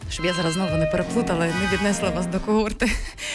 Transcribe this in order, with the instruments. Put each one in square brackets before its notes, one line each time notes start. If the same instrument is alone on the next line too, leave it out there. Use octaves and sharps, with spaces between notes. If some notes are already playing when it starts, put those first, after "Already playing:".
[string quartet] C6 E6 F6 G6
D#5
F2 C3 D#3 A3 C#4 F#4
G#5 B5 C#6 D#6 F#6 G6
A#2 F3 G#3 A#3 B3 D#4
C3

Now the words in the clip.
щоб я зараз знову не переплутала і не віднесла вас до когорти